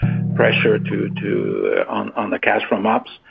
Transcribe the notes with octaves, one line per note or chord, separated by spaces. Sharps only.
A#2 D#3 F#3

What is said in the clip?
pressure to uh on the cash from ops,